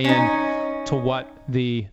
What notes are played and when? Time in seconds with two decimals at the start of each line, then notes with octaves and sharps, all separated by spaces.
0.04 C#4 D#4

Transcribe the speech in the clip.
in to what the